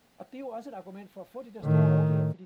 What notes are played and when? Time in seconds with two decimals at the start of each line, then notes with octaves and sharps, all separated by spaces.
1.63 A2 D#3